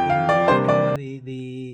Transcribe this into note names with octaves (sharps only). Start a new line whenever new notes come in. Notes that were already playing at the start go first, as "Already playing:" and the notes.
Already playing: F2 F3 G5
F5
D5
C3 G3 A#3 D4 C5
D5